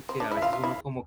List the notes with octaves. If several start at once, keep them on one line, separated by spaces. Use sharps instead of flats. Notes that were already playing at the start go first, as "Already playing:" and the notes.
C4
D4
E4
E5
F4 F5
F4
E4